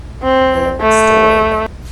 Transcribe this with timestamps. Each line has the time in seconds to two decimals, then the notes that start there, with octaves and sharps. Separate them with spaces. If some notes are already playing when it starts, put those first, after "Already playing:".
0.23 C4
0.81 A3